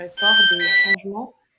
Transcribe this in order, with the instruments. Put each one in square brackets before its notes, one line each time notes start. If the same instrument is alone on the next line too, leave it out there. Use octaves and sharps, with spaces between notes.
[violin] G6
B6